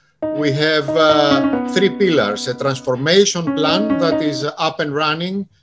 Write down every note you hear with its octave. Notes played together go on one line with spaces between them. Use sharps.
D#4
D#4
D#4
C#4
C#4
B3
C#4
D#4
C#4
D#4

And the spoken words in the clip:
we have uh, three pillars, a transformation plan that is up and running,